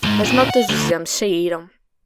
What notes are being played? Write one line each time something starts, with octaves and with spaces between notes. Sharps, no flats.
C#2 G#2
F#2 A#2
F#5
D2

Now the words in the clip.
as notas dos exames saíram